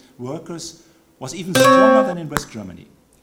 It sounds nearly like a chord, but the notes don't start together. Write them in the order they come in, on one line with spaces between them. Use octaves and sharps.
C4 C5 C#5